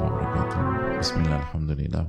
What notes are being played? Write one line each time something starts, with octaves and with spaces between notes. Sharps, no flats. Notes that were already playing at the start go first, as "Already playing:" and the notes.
Already playing: A2 F#3
B3
C4
B3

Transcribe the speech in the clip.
wabarakatuh. Bismillah, alhamdulillah,